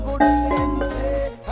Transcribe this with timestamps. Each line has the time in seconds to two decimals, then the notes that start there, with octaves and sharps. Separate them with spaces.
0.20 D4 C#5 E5
0.51 F#4
0.81 C#5